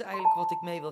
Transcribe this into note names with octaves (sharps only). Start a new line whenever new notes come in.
C6
A#5
A5